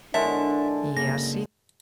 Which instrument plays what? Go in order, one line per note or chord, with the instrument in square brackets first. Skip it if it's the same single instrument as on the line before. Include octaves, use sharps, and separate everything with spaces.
[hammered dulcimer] D3 G#3 A5 [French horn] D4 [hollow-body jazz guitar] E4 A#4 C#5 [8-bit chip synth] E5
[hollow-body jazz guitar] C#3 A#3 C#4 [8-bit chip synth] A#6